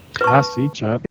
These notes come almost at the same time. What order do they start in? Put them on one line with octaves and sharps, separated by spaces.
B4 C#6 A5